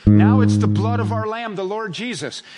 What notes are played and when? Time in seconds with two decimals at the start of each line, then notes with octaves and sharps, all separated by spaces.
0.07 G#2